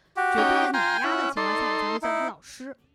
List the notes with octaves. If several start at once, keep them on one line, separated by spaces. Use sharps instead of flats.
F#4 G4
C#4 D#4 G5
F4 G5 G#5 A#5 C6
C#4 E4 F#5
D#4 A4 D5 C6
D#4 E4